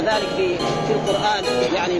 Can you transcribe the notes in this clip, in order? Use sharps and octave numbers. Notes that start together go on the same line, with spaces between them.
C#4 D4 A#4
D#2 A#2 C#3 G4 C6
D4 F#5
B2 G#4 A#4 B4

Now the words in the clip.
ذلك في في القرآن. يعني